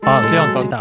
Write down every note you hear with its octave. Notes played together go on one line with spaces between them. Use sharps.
G#3 A4
G#3
F#3